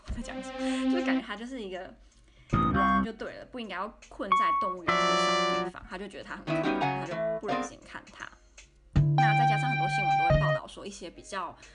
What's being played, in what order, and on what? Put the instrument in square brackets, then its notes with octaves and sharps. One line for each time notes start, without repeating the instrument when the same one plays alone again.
[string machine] C4
[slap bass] A1 G2 C3 [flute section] D#6
[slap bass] C2 [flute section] F5 C#6 G6
[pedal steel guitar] C#6
[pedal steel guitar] F3 F#3 E5 [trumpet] D5
[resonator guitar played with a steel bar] D#3 B3 D4 E4
G3 B3 C#4 D#4 F#4 G4
C#3 F#3 F#5 G#5 A#5
E3 A3
B3 C4 G#4 A#4 D5 F5
[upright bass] D3 E4
[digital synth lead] G5
[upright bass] D3 D4 [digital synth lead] D#5